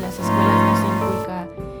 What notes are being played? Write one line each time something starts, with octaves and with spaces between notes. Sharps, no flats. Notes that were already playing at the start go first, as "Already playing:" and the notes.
G#2 F3 A3 C#4 D#4 F4